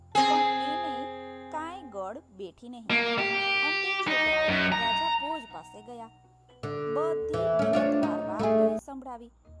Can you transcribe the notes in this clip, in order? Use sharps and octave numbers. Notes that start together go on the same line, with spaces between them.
C4 G#4
A#3
G4
D#4
F#2
A#5
D3
E3
A3 C#4
D4 F4 C#5
D#4
A3 G#4